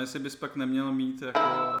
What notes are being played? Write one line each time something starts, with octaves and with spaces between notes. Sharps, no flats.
D#3 A#3 E4 E6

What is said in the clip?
jestli bys pak neměl mít jako, a